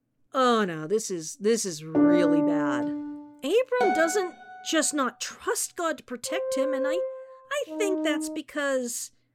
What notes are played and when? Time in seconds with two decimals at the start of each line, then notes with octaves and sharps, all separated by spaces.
1.95 D4
3.81 F#5
6.27 C5
7.68 D#4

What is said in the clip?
Oh no, this is this is really bad. Abram doesn't just not trust God to protect him. And I, I think that's because